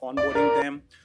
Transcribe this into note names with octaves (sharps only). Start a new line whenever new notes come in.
D5
A#4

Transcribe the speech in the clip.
onboarding them